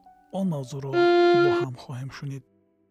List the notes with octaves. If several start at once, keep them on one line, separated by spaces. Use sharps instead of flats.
F4